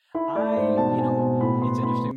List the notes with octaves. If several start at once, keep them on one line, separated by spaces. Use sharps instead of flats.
E4 B5
A3 D5
G#2 C5
B2 A5
C4 G#5
B2 A5
A2 B5
B3 C6
A2 B5